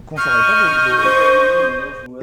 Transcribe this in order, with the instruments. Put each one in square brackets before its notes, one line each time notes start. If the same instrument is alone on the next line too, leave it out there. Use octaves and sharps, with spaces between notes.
[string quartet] D#5 G6 [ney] C#6 [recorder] F6
[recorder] C5